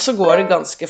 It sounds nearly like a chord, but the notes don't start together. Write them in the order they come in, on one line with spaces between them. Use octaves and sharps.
C5 D#5 A4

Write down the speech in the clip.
så går det ganske